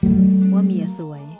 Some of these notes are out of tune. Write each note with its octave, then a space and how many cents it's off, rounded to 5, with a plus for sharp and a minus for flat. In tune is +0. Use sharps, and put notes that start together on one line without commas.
F#3 +45 A3 +0